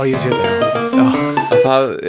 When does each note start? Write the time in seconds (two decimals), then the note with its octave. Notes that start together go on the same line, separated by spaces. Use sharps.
0.13 D2
0.32 A#4
0.44 A#3
0.62 D#5
0.75 A#3
0.93 C4
1.14 D3
1.37 A5
1.52 B4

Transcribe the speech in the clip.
ég sé þetta, já. Já. að það